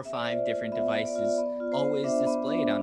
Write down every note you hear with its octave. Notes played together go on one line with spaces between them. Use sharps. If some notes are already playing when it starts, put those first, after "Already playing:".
B3 E5
D5
C5
F4 D5
F4
B3 E5
F4
D5
F4
B3 D5
F4
C5
B3
D4 E5
B3
D4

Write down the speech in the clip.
or five different devices always displayed on